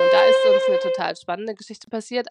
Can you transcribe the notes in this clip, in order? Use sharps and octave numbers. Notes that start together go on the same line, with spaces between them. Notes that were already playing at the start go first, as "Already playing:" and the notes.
Already playing: C5